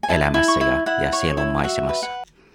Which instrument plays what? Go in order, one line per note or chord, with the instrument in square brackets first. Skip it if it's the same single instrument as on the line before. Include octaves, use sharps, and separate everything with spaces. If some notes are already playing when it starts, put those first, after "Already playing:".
[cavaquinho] G#5
E4 A5
E4
C#6
E4
E4 F#5
C#5
E4
F#4 E5
B4
F#5